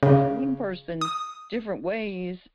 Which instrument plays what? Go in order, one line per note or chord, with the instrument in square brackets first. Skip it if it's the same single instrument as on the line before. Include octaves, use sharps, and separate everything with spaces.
[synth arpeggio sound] C#3
D#6